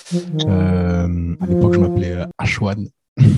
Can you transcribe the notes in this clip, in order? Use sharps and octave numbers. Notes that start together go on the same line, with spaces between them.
F3
D#3
F#3
F3